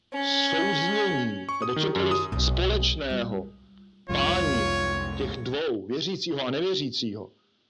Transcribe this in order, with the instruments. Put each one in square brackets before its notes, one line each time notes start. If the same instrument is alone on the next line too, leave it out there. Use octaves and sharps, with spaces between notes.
[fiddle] C#4
[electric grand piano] C#6
D#6
D#3
F#2
D#6
[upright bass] B1
G3 F4
[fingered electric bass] C2 F2 G#2 [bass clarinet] F4 [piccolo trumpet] C#5